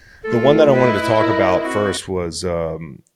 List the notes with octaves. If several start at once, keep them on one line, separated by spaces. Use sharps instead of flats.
A3 F4 A4
E4 B4 D#5
A#4
C4 F#4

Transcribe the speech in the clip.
The one that I wanted to talk about first was um,